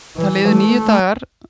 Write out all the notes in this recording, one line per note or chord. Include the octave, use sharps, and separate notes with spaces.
E3
A3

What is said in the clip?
það leiði nýju dagar